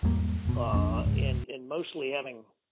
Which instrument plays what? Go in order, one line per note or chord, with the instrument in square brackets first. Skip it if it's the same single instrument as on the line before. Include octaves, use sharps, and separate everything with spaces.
[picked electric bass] E2 G#2 G3 A#3
F#1 B2
B1 F2 A#3 D4
C#2 G#2